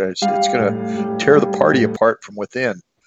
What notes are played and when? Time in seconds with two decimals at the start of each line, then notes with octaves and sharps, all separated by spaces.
0.22 G3 F5
0.59 A2
0.97 G3
1.34 G3
1.72 A2